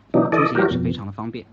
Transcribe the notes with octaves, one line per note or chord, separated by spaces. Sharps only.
B2 E3 F#3 D4 D#4
E3 A4 D5 D#5
E3 F#3 G3 F#4 G4 A#4
F2 B2